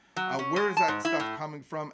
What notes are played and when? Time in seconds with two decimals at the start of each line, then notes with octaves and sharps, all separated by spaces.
0.16 F#3
0.39 C#4
0.56 G#3
0.77 A5
0.88 G#2
1.05 E4
1.20 A2